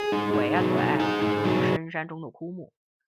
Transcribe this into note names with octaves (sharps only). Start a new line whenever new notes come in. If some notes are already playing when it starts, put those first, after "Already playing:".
Already playing: G#4 G#5
D#4
D#4
F#3
D#4
D#4 G#4 G#5
D#4
F#3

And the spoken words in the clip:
腿呀腿就如深山中的枯木，